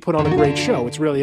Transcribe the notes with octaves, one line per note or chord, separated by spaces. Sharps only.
D3
D#3
F#4
F4
D3